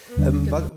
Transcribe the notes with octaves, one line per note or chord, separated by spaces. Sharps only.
D#2 D3 G3 D4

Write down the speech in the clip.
ähm, genau.